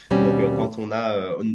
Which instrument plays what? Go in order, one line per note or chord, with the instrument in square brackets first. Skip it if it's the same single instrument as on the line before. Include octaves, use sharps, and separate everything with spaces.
[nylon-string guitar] D#2 B2 G3 C4 C#4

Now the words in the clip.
Donc, quand on a,